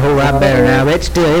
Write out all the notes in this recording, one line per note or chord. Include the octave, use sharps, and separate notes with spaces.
C3
C#3
G3
G2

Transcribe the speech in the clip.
whole lot better now, but still,